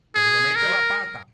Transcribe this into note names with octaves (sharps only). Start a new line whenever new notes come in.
G#4
A#4